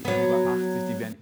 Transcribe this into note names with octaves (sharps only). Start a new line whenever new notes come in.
F#3 B3